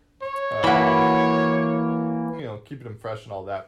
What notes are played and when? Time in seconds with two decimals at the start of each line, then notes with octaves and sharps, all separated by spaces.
0.22 C#5
0.64 E3 A#3 F#4 B5